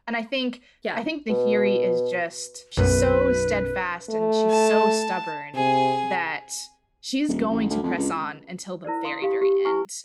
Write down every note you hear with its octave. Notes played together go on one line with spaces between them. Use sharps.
B2
B1 F#2 B4
A3
A5
C3 G#4 G#5
D#1
A1
D2
F2
C#2
E4 A#4 C5 D5
F5 C6 D#6
G4 F5 G5
G4
C#4 E4 G4 B4 G#5 C#6